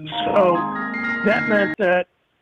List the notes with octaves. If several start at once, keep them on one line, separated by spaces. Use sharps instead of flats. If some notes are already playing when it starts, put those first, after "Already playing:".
Already playing: D#3
F5 A#5
G#3
G#5 C6
C4
D#6 G#6
A#3 F6 A#6
C7
A#3 F6 A#6
D#3 G#6 C7
A#6
G#6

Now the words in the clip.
so that meant that